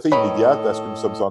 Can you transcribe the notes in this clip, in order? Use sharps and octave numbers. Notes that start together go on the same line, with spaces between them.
A2 D#3 A4 B4 C#5 D#5 B5